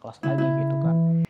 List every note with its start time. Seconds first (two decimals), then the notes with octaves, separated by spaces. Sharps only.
0.23 C#3 E4
0.38 E4
0.83 E3